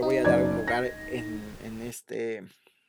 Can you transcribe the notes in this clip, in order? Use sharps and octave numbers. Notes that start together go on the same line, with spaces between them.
D#4
F#1 D5 G#6
A#6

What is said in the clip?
voy a dar un lugar en, en este